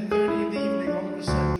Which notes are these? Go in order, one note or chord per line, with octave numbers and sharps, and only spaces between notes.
G#4
E4
C#4
D4
D2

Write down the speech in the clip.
10.30 in the evening, all of a sudden